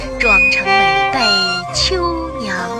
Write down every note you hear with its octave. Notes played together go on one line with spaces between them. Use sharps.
D#7
G4
F6